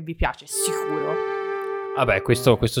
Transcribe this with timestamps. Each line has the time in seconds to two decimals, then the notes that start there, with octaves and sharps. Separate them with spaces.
0.53 G4 A4
2.29 B2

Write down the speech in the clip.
vi piace, sicuro. Vabbè, questo, questo,